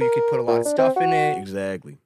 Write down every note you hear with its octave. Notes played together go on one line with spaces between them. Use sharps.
A#4
A#2
D4
C4
F#4